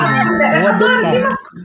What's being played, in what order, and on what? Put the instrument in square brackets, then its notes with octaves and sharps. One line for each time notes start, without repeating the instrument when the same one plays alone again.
[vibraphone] A3 [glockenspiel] E6 A6 A#6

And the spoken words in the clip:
Passe familiar. Eu adoro, tem umas,